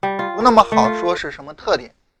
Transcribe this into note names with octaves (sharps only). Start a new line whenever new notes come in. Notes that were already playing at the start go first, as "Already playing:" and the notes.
G3
F4
A#4
A3
F4